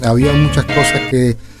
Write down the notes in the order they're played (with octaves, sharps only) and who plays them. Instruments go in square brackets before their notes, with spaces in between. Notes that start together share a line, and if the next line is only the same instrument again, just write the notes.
[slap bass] D2 A2 C#3 [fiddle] C#4 D5
[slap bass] C3 [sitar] G#3 A#3 D#4 [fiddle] F5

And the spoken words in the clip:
Había muchas cosas que